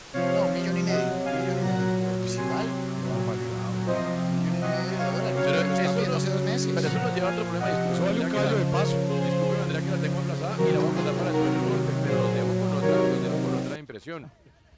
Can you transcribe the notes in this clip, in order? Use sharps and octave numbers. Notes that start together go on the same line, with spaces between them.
C3 F3 C#5 F5
C3 F#3 D#5 F#5
F5 G#5
A#2 F#3 F#5 A#5
C3 F#3 G#5 C6
A#2 F#3
C3 F3 C5 D#5
C3 F#3 D#5 F#5
C#5 F5
C#3 F#3 C#5 F5
C#3 F#3
A#2 F3 F#5 A#5
F5 G#5
C3 F3 D#5 F#5
C#3 F3 C5 D#5
A#4 C#5
C#3 F3 G#4 C5
C#3 F3
C3 D#3 F#3 F#4 A#4
F4 G#4
C3 D#3 F#3 F#4 A#4
A#2 F#3 G#4 C5
C3 D#3 F#3 A#4 C#5